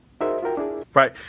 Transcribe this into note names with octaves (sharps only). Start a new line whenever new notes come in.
D#4 F#4 G#4 A#4 C5 E5
F4 F#4 A#4 G5
D4 E4 G#4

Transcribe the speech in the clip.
Right.